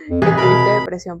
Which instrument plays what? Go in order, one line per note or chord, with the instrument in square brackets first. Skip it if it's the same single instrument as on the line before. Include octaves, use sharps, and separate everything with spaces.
[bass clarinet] F2
[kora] C3 G#4 B4 [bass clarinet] E3
[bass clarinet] B2 [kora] A#4 F5 [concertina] B5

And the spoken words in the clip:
que tuviste depresión